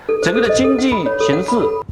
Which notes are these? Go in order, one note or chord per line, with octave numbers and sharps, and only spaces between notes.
A4
C5
A4
D#5
A4
F#5
B5
C#5
A4
F#5
B5
A4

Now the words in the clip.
整个的经济形势